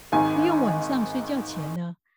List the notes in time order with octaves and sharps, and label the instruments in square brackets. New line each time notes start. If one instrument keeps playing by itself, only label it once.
[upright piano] G#1 G#2 D#3 G#5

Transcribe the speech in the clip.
利用晚上睡觉前呢，